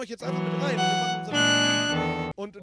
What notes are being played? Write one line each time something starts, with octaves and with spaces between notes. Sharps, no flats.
E3 F#3
F#5
A#2 G#3 D4 G#4 F#6
E2 D#3 A4